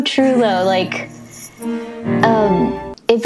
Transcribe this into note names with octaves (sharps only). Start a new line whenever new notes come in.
A#2 D#3
A3 A#3 D#4
G2 A#2 D3 D#3 F3 G3
B1 E2 G3 A5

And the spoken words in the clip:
true though. Like, um, if